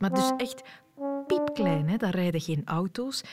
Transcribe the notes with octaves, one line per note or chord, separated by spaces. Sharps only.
C4
C#4
D4
C#4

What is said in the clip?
Maar dus echt piepklein, hè? daar rijden geen auto's.